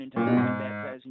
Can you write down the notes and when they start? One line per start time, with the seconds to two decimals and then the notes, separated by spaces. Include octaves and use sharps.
0.16 A#2
0.27 B2
0.37 G#2